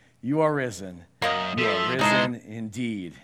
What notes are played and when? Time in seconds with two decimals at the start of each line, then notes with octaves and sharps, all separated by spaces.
1.22 F#2 A#3 A#4 D#5
1.58 F3 A4 E5
1.99 C#2 E3 G#3 D#4 A4 C5